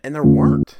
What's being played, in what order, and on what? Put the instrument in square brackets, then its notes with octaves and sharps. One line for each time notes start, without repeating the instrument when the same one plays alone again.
[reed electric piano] F2 D3 A3 C#4 F4